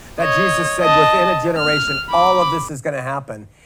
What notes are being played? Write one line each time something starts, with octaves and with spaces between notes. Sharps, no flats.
C#5 D#5
D#5 A5
F6
B5 D6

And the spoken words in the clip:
That Jesus said, within a generation, all of this is going to happen.